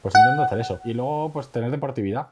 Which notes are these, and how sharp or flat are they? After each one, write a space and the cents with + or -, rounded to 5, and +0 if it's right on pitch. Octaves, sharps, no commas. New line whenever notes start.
F#5 +15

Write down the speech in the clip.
Pues intento hacer eso. Y luego, pues tener deportividad.